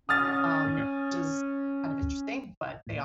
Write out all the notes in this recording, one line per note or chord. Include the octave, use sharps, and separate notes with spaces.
C#4 D#6 F6 A6